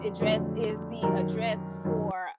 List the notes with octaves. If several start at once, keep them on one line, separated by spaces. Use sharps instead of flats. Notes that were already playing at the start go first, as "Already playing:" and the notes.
Already playing: F2 D3 F#3
F2 D3 F#3 A3
F#2 D#3 F#3 A#4
F#2 D#3 F#3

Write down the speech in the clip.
address is the address for